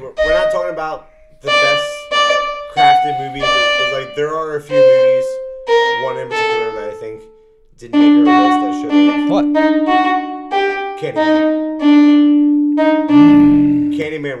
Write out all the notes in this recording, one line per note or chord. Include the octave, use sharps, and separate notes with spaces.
D#5
D5
D5
F#5
D5
C5
A#4
A4
D4
F#4
D4
D#4
F#4
G4
D#4
D4
D#4
D4